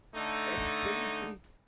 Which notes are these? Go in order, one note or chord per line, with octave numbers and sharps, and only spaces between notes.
D3 A3 D#4